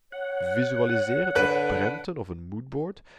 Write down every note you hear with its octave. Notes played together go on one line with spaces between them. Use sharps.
C#5 F#5
D3 B4 F#6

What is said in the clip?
Visualiseer het met prenten of een moodboard